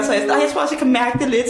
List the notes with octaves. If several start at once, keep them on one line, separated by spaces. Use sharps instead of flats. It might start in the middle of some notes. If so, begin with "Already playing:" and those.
Already playing: C#4
G#4